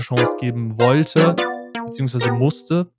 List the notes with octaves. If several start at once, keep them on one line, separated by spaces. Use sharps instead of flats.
D#4 F4 G#4 B4 C5 D5
C5 F5 A#5
F#3 A3 C4 D4 C#5 D5
B3 F4 D5 A6
A#3
B3 G4 A#4 A#6